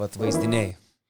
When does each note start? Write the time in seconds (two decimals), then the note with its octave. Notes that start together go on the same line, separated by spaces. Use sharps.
0.19 A#2
0.23 A#3
0.27 C#4
0.31 E3
0.34 E4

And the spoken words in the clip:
vat vaizdiniai.